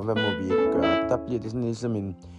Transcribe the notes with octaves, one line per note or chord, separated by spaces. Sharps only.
A3 B4
B3 A4
C#4
E4
C#4
E4